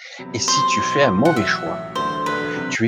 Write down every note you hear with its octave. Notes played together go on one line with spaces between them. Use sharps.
C3 F#3 B3
C3 F#3 B3 C5
B1 B2 F#3
B1 B2 F#3
F#5
A1 A2 F#3 E5
A1 A2 F#3
E1 D2 D3 F#3 A3 C5
E1 D2 D3 F#3 A3 B4
C3 F#3 C4 G4